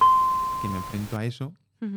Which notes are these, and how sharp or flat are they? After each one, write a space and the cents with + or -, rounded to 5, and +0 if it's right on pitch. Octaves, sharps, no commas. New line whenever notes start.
C6 -15